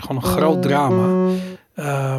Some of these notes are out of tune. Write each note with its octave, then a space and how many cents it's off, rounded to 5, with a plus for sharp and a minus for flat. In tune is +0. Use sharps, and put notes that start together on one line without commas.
F#3 -35
F#3 -5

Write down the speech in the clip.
gewoon een groot drama. Uh,